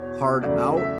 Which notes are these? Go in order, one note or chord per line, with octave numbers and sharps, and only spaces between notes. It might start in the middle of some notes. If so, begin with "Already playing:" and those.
Already playing: E2 B2 C#5
E2 C#3 F#3 A3 D5
E5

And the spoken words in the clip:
hard out.